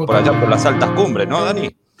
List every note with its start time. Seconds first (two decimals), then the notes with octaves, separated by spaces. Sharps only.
0.11 A#2
0.21 G#2
0.32 A#2
0.42 C#3
0.54 D#3
0.75 F3
1.38 G#3